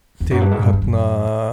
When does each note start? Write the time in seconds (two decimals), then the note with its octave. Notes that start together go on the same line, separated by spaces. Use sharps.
0.20 E2
0.31 F#2
0.41 G2
0.51 G#2
0.62 G2
0.73 G2
0.82 F#2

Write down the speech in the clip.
til hérna